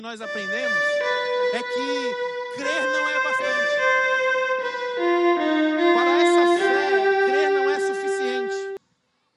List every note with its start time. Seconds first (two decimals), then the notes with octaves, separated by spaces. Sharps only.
0.23 D5
0.63 D5
1.03 B4
1.42 B4
2.62 C5
3.41 D5
3.80 C5
4.61 B4
5.00 F4
5.39 D#4
5.79 F4
6.59 G4
7.77 G4